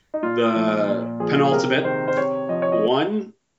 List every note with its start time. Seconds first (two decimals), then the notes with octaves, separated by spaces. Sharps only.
0.14 D#4
0.23 A#2 F4
0.55 F3
0.88 A#2
1.20 F3 G#4
1.45 G#4
1.52 C3 A#4
1.84 D#3 C5
2.08 C5
2.17 C3 C#5
2.49 F3 D#5
2.62 C#5
2.72 D#5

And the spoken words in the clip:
the penultimate one